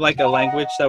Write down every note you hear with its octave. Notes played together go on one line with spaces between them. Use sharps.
F#5
A#5
F#5
D#5
F#5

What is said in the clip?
like a language that